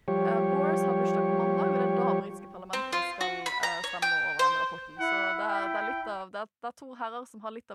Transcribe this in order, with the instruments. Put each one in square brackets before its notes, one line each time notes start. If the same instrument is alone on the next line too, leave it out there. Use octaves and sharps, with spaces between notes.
[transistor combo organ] F3 G3 G4 C#5
[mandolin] C4
F4
F#4
B5
A#5
C#5
G5
C5
[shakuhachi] E4 [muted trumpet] F#5
[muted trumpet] G5